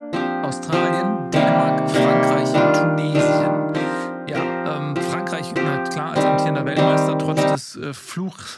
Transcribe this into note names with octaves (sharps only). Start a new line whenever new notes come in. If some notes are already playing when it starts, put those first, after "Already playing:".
Already playing: A#3 D4
F3 C4 G4
F3 C4 G4
C3 D#3 G3 A#3
C3 D#3 G3 A#3
D#3 G3 D4 F4
D#3 G3 D4 F4
F3 C4 G4 A#4
F3 C4 G4 A#4
F3 C4 G4
F3 C4 G4
D#3 G3 C4
D#3 G3 C4
G3 C4 D#4